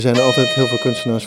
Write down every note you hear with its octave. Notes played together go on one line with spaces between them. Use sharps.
D#5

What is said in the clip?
zijn altijd heel veel kunstenaars